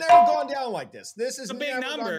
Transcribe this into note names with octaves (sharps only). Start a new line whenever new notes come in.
F5 B5 C6